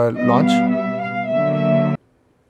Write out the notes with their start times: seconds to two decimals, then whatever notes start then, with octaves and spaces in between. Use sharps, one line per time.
0.16 B2 G3 B3 D#5
0.45 F5
0.72 E5
1.01 F5
1.29 D3 F#3 A#3 E5
1.57 E5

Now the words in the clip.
launch.